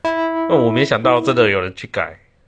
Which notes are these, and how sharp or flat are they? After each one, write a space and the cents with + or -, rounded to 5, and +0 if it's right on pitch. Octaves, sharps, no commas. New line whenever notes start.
E4 -10
E4 -20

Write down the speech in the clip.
那我没想到真的有人去改。